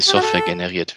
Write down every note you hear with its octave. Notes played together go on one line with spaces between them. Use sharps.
G4
F#4
A4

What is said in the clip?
Software generiert